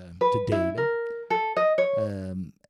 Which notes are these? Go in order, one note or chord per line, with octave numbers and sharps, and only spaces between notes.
B4
E4
A#4
A4
D#5
C#5